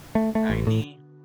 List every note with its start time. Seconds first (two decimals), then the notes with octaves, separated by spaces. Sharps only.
0.15 A3
0.35 A3
0.50 A1
0.67 A2